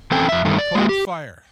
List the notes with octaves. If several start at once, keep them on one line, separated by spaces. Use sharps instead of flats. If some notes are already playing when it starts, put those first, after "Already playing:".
E3 C4 C#4 A4 G5 G#5
F2 E5
G2 D#3 A3
D5
G#3 A#3 F4 F#4
G4